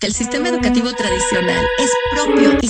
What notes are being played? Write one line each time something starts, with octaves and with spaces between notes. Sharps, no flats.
B3
B4 A#5 G#6
C#4 D4 G#4 A4 C#5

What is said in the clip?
que el sistema educativo tradicional es propio y